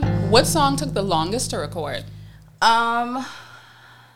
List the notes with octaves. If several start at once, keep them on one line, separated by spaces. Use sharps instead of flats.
G#1 G#2 C#3 F3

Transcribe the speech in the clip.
what song took the longest to record? um,